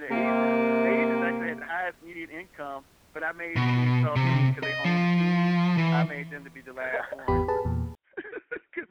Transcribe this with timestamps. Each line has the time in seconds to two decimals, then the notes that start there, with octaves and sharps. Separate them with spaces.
0.10 C3 A#3
3.56 B2
4.16 C3
4.63 D#5
4.85 F3
5.77 E3
7.28 G#1 E2 B3 G4 B5
7.48 G#4 B4 A5
7.65 E2 A#2